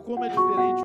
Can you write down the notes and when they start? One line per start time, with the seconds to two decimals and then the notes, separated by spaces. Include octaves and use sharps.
0.17 F4 F#5
0.32 G#4
0.37 F#4 C#6
0.57 F#4 F#5